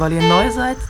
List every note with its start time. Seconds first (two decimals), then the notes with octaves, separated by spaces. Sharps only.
0.20 A4